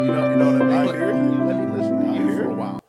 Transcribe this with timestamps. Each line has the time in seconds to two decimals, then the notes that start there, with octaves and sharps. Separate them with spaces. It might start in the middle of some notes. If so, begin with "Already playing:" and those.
Already playing: C3 D5
0.08 C4
0.21 D5
0.34 C3
0.40 C5
0.60 C4 C5
0.86 C4
1.00 E4
1.13 C3
1.20 D4
1.39 G3 E4
1.58 G4
1.65 A2
1.78 E4
1.91 C4
1.97 D4
2.17 G3 D4
2.44 G3